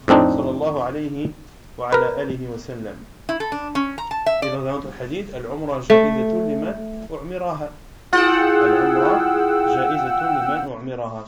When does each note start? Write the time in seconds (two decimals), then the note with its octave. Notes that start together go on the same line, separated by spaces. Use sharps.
0.08 F2 A2 C4 D4 D#4
1.92 A#4 B4
3.29 E4
3.40 A4
3.52 D4
3.75 C#4
3.98 A#5
4.11 A5
4.26 E5
4.42 D5
5.90 A3
8.13 E4 F4 G#4 F#5 G5 E6